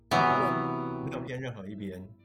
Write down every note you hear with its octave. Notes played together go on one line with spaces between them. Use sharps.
C3 E3 F#3 B3